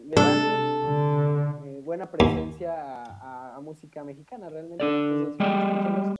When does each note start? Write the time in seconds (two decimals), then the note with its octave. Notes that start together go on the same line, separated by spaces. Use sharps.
0.17 C3 D4 A4
0.85 D3
2.20 D#2
4.80 D4 A4 D5
5.40 G3 G#3 D5 D#5 G5